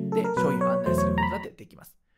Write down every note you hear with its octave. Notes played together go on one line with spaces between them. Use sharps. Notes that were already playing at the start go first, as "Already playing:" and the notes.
Already playing: C#3 F#3 A3
A4
A#4
B2 F#3 B3 B4
C#5
E2 B2 F#3 A3 C5
C#5
A#5
B5